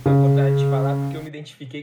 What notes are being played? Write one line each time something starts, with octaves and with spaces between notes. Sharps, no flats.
C#3